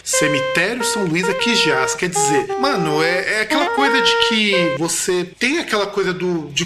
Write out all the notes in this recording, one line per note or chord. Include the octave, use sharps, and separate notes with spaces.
C5
A#4
A#4
C5
A#4
G#4
G4
D#4
F4
A#4
G#4
A#4
C5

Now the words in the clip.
Cemitério São Luís aqui jaz. Quer dizer, mano, é, é aquela coisa de que você tem aquela coisa do de